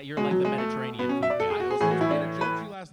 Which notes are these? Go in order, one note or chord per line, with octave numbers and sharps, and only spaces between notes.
B2 G#3
F#3
G#3
A3
B2 B3
C#4
E5
D5
A4
G#4
F#4
G#4
A2 E3 G#4
F#4
E4
D4
B4